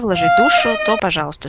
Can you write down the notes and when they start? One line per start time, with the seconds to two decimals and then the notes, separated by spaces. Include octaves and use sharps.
0.15 F5
0.57 D#5